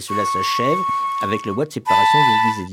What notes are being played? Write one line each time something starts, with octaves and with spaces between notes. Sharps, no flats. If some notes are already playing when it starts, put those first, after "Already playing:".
C#6
A5 B5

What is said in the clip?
cela s'achève avec la loi de séparation des églises et de